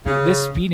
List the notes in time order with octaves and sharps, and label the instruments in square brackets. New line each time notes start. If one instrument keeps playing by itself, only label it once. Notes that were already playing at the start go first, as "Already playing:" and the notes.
[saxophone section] C#3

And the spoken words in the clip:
this speed